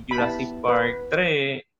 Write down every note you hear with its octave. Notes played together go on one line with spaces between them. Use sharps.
B5
B3 E4 G4 A5
B4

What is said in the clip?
Y Jurassic Park 3